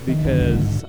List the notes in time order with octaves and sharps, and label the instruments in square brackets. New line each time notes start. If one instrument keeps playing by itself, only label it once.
[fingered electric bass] D#3
[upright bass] F#2 [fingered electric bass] D3
[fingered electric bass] E1 [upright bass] G#2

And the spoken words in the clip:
because